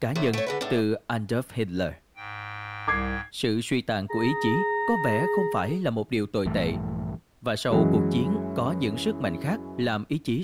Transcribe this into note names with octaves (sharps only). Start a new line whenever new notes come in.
F2 D#3 F#3 A#3 C5 E5
A3 C#5
D3 G#3 B4
A2 D4
G#2 G5
C2 D6 G#6 C7
G#4 A#5
A#1 G2 E3 A3
F#2 E3 F#3 G#3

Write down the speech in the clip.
cá nhân từ Adolf Hitler. Sự suy tàn của ý chí có vẻ không phải là một điều tồi tệ và sau cuộc chiến có những sức mạnh khác làm ý chí